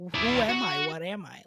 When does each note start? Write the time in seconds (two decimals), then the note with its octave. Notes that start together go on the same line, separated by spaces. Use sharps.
0.14 E4 D5
0.49 F#4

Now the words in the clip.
who am I? What am I?